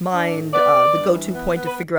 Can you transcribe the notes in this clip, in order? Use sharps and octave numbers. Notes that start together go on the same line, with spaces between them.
D4
A2
B3 D5
B3
G2
E3
B3
B3
B4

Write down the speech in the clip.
mind, uh, the go to point to figure